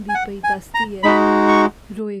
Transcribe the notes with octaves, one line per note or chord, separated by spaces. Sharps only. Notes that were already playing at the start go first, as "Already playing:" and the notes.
G#5
F#5
G#5
A#5
G#3 D#4 F#4 B5
C#6